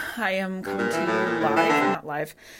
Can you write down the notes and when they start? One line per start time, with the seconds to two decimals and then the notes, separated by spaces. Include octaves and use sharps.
0.66 G2
0.78 A#2
0.93 E3
1.07 A2
1.26 A#2
1.40 A2
1.56 E3
1.69 D3
1.81 C3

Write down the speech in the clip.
I am coming to you live. Not live.